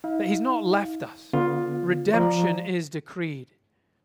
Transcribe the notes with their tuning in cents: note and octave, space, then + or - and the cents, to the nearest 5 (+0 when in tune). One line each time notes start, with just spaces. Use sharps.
E4 -45 F5 +15
D3 -35 B3 -25 F4 +10
F3 +0 D5 +15 A#5 +0